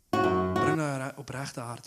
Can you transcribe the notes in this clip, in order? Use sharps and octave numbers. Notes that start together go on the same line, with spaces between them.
F#4
F#2
F#4